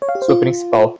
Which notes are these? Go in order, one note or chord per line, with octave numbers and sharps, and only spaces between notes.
C#5
F5
G4
C5
F4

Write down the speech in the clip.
sua principal.